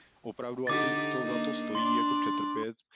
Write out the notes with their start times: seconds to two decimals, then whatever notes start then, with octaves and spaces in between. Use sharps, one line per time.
0.67 D3 D#4 G4 D6 A6
1.20 A#3 D4 D#4
1.75 D4 D5 C6